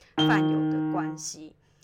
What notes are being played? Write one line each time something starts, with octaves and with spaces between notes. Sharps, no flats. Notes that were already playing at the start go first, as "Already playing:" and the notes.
D#3 G7